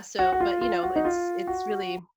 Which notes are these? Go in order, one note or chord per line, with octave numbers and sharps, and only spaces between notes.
F#4
F#4
F4
F4
F#4
D#4
F4
F#4